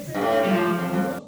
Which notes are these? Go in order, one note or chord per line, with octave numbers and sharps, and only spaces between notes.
G2
A2
G3
F3
F2
F2